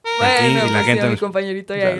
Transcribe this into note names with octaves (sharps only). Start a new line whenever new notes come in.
A#4
A#4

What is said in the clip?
bueno, aquí y la pues gente... Sí, a mi compañerito Yair.